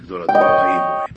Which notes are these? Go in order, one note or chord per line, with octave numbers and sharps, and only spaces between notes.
G5
D#5
C#5